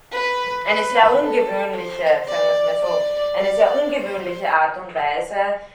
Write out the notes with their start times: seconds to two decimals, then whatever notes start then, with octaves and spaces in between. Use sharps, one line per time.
0.12 B4
0.66 B4
1.20 A4
1.74 C5
2.29 D5
2.83 D5
3.38 D5
3.92 C5